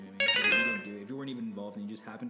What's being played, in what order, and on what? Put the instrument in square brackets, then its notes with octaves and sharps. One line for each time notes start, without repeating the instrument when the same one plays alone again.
[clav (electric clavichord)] C#5
A#5
B4
G#4
C5